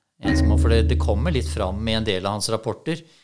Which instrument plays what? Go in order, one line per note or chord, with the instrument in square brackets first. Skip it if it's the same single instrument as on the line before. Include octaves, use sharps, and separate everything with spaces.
[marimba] D#2 C#3 C4 A#6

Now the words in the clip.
en som, For det, det kommer litt fram i en del av hans rapporter.